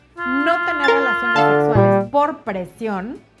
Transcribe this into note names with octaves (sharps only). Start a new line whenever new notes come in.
F4
A#4 A6
D3 A4 F5 A5
A#2 G3